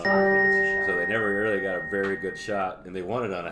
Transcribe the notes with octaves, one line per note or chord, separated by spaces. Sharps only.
G3 A#6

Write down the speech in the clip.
Shockley gets a shot. So they never really got a very good shot, and they won it on a